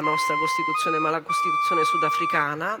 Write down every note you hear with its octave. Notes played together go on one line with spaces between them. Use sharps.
C6
D#6
D6